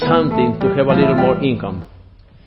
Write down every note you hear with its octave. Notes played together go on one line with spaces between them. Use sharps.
A2 E3 B3 B4
A3 A4
G3 G4
A2 E3 F3 F4
E4
F4
G3 G4